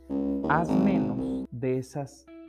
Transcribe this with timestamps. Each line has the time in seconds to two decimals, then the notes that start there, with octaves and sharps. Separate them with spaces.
0.09 C#2
0.43 D#2
0.68 G#1
0.93 G#1
1.17 C2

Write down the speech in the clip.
Haz menos de esas